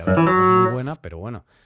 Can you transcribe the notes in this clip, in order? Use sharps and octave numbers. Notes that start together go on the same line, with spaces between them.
F#2
E3
F#3